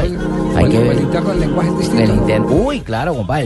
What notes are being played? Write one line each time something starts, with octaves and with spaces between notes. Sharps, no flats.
D#3 F#3 A3 G#4 A#4 C5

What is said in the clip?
pues, Hay que- el interno el lenguaje es distinto. El ¿no? interno. Uy, claro, compadre.